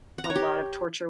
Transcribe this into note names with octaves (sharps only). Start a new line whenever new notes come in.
F#5
A#5
C#5
G4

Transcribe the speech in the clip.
a lot of torture